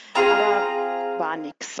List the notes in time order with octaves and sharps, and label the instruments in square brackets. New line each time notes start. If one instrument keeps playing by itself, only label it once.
[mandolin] C4 F4 G#4 A#5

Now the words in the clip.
Aber war nichts.